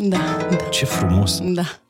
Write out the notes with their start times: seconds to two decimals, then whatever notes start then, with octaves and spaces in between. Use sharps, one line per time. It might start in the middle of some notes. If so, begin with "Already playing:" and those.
0.14 E2 D#3 F#3 B3 D#4
0.27 A4
0.40 B4
0.52 C5
0.90 F#2 E3 B3 D#5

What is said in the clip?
Da, da, Ce frumos! da,